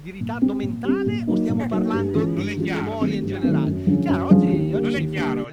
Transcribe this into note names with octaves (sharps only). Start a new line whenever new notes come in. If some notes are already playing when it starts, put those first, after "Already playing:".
A#2
G3 C4
A#2
G3 C4
A#2
F#3 A#3 D#4
A#2
F#3 A#3 D#4
G2
E3 G#3 C#4 F4
G2
E3 G#3 C#4 F4
G2
D#3 F#3 A3 C4
G2
D#3 F#3 A3 C4
F#2
D3 F3 G#3 C#4
F#2
D3 F3 G#3 C#4
D#2
D3 G3 A#3
D#2
D3 G3 A#3